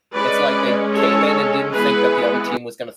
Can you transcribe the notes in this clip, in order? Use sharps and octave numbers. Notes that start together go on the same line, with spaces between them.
G#3 C#4 B4 D5
A4 C#5
E3 G#3 B3 G#4 B4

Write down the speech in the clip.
It's like they came in and didn't think that the other team was going to